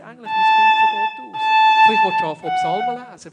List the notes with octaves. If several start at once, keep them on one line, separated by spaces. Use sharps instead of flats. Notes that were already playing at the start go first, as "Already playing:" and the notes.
A5
A5
F#5